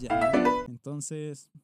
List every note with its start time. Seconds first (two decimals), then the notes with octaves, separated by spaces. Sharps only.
0.10 A2 F5
0.21 E5
0.33 F3 B3 D4 D5
0.45 B4